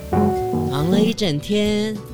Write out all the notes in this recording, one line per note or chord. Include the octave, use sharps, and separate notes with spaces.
F#2 C#3 F3 G#3 F#4
F#2 D#3 A#3
D#3 F#3 A#3